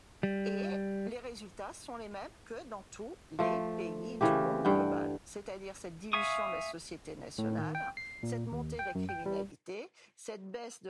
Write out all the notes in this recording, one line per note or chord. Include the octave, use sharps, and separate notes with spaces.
G3
F3 A3
C#3 E3 A3 G4
G2 F#5 G5
E5 F5 G#5 C#6 D#6
A2
D#3
G5
C7
A#2
D#2
G5
F#2
G5
G3